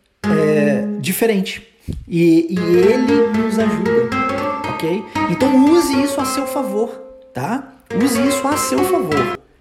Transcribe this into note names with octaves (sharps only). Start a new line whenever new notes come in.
G#3
G#3
A#3
A3
A#3
A3
G#3
A#3
C4
C#4
D4
D#4
D#4
D4
D4
C#4
C4
A#3
B3
C#4
C4
C4
F#4
E4
F4